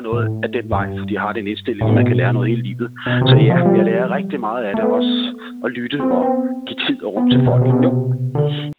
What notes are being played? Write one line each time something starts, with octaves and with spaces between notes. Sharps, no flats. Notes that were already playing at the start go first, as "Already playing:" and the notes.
A2
G2
A2
B2
B2
C3
D3
F3
G3
A3
B3
C4
B3
C4
B3
C3
B2
C3
B2
C3
D3